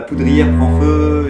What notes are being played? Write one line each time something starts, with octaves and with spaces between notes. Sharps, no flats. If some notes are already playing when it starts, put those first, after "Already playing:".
E2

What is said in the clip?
poudrière prend feu.